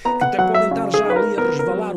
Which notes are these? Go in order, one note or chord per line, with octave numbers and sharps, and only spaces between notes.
B3 A#5
F#5
F#3 F#5
E5
C#3
G#4
D#4
B4
A#4
B3 A#4
A#4
F#3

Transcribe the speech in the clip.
que até podem estar já ali a resvalar